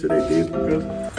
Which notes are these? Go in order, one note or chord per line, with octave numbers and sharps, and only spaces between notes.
C4 F#4 C5 E5
G3 B3 E4 G4 C5